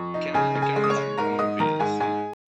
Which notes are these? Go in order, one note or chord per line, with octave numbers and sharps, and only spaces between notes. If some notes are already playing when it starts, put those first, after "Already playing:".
Already playing: F2 C#6
D#4
C#3 G#4 G#5
C#3
G#4 G#5
G#3
D#6
C#5 C#6
G#3
G#2 A#4 A#5
G#2 D#5 D#6
D#3 A#4 A#5
G#2 G#4 G#5
G#2 G#4 G#5